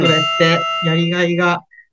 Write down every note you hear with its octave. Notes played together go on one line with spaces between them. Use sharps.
E5 C7 F7